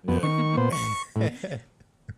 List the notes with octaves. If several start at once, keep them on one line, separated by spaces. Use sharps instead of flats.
F2 B3
D#3 C#6
A#2 B3 C5
C#6
A2